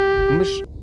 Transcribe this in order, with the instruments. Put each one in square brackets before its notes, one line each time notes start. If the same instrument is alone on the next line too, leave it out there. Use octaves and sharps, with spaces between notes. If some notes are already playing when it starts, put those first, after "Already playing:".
Already playing: [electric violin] G4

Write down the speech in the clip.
mas